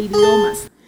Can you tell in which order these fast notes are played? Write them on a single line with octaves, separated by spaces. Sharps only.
G#4 C6 A5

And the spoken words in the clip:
idiomas,